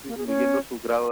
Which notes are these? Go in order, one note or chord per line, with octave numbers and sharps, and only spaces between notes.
A#3
G#4
C#4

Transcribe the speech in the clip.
disminuyendo su grado